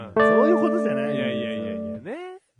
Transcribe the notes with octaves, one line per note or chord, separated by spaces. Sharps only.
A3 D5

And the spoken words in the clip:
うんそういうことじゃないいやいやいやいやね。